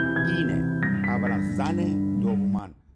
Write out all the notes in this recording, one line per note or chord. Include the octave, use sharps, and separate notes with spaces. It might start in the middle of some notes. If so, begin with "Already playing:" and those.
Already playing: E2 C3 E3 G6
E2 G#6
C3 E3
G2 A#6
B6
D3
A#6
G2
D3
G2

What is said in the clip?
اینه. اولا زن دوما